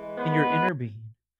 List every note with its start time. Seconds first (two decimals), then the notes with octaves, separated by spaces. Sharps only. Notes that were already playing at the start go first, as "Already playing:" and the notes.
Already playing: E3 G#3
0.16 B3 B4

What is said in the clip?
in your inner being